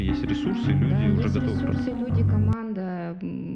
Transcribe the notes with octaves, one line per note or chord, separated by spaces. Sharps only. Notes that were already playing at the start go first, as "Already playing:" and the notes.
Already playing: C2
C4 D4
C4 D4
A#3 C4
F#1 F#2 C#3 C4 D4
G3 A3
G#3 A#3
A3 B3
B3 C#4
B3 C#4
B3 C#4
A#3 C4
A1 G2 D3 A3 B3
A3 B3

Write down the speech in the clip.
есть ресурсы, люди да, уже есть готовы. ресурсы, люди, команда,